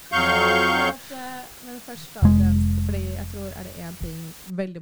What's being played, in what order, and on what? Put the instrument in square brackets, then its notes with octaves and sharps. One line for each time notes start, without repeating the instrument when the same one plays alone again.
[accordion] F2 F#3 F5 C#6 G6
[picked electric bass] F1 G#3